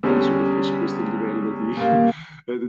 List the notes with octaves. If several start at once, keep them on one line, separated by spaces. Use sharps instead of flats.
E2 D3 G3 C#4
A#2 G3 A#3